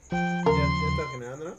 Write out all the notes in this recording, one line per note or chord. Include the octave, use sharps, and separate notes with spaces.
F3 G5
D#2 C#3 A#4 C6